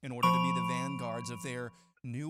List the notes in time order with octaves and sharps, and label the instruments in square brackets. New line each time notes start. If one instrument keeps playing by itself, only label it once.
[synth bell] F3 B5 C#6 D7 F7